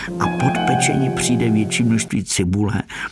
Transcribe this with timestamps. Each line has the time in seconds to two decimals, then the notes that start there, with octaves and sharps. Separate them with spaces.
0.07 F3
0.23 G#5
0.40 A3 G5
0.56 F#5
0.72 C3
1.05 F3